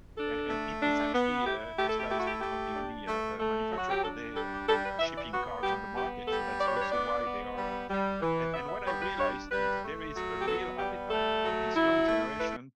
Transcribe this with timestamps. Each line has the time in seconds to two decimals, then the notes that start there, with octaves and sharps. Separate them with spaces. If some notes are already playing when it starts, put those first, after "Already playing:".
0.17 D4 A4
0.48 A3
0.81 D4
1.14 B3
1.45 E4 G4
1.77 A3 G4
1.88 A4
1.97 G4
2.09 E4 G4
2.18 F#4
2.26 G4
2.41 A3 G4
2.74 D4
3.07 A3
3.38 A3
3.71 F#3
3.77 F#4
3.90 G4
4.02 D4 A4
4.34 G3 A4
4.51 G4
4.68 G3 A4
4.83 B4
4.99 E3 E5
5.15 D5
5.31 B3 F#4
5.63 G3 G4
5.95 B3 G4
6.28 G3 A4
6.60 D4 D5
6.68 C#5
6.75 B4
6.81 C#5
6.92 B3 D5
7.25 B3
7.56 G3
7.89 G3
8.21 E3
8.54 B3 E5
8.69 E5
8.86 G3 C#5
9.01 B4
9.17 D4 C#5
9.50 G3 B4
9.82 A3
10.13 F#3
10.41 G4
10.46 B3 A4
10.79 G3 G4
11.10 A3 A4
11.43 F#3
11.76 E4
12.07 A3
12.39 E4 B4